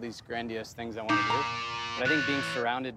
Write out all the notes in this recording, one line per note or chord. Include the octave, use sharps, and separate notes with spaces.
A#2 D#4 D6
A#5
E3 C#5 F#6 A6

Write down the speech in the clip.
these grandiose things I want to do, but I think being surrounded